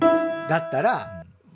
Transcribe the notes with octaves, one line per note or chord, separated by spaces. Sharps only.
E4